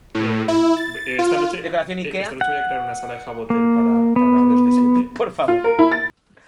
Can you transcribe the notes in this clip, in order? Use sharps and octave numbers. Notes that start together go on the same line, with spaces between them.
A2
E4
A6
F4
F#5
A#3
B3
F4
A#4
E4
A6